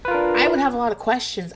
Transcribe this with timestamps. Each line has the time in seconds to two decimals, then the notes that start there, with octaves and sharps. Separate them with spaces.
0.05 B4
0.08 F4
0.11 A#4
0.14 D4